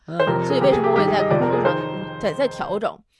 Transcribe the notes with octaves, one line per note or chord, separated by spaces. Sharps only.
C5
F2 C3 F3 A#4
G#4
C2 C3 F3 G4
G#4
G4
G2 D#3 G4
G#4
D#5
F2 C3 F3 D5
A#4
G#4
D#3 C5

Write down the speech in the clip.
嗯。所以为什么我也在工作上在在调整，